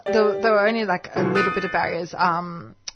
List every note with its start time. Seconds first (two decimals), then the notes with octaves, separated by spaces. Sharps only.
0.06 G4 D5
1.16 D2 B2 D3 E3 F3
1.35 D#6 F#6 A6 C7 D7 D#7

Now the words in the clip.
There, there were only like a little bit of barriers um,